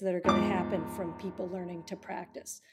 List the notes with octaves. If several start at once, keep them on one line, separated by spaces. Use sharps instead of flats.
E2 G#2 F3 D6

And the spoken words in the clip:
that are going to happen from people learning to practice.